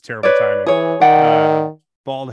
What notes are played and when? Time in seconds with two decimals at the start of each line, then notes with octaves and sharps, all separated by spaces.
0.23 B4 C#5 D5
0.66 E3 G#4 C#5
1.01 D#3 D5 F#5 G5